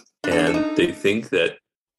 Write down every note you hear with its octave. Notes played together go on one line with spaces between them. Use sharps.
D4
A4
D4
A4
D#4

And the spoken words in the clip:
And they think that